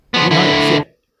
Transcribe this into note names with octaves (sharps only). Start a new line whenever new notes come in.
F3 B3
D3 E4